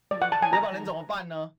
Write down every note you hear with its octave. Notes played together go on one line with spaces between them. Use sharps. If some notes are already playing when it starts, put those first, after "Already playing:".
D5
F#5
A5
G#5
A#5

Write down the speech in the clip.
嗯嗯，要不然能怎么办呢？